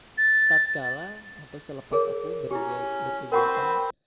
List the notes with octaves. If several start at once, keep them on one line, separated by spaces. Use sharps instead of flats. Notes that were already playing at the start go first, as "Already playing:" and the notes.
A6
G#4 A#4 C#5
C#4 E4 G4
C4 A#4 B4 F#5 C#6